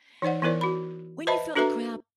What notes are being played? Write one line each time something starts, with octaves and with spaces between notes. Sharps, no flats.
E3 D#4 C5 D5 F#5
E3 B3 E4 A#4 C5 D5
F#4 B5
B4 C5 D#5 E5 A5 B5
D4 F#4 A4 B4 E5 A#5